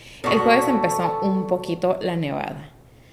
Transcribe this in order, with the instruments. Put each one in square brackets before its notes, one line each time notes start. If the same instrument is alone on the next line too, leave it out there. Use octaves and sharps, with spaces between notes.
[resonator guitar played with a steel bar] B2 F#4 [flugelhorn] A4 [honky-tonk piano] D5 C#6